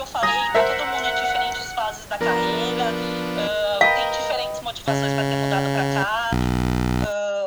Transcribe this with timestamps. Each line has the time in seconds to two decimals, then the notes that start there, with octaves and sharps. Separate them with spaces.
0.23 G#5 A#5 D#6 A#6
0.55 A#4 C5 E5 F#5
2.21 F3 B3 D4 A#4
3.81 A#4 B4 D#5 F5 G5
4.88 C#3
6.32 B1